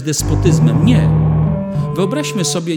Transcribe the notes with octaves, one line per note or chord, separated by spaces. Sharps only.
G1
D#3 E3 C4
D2 A2 D#3
G3
D3